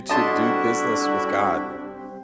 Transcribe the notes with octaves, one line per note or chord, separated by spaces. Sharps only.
D3 G3 D4 E4 F#4 D#5 A5 C6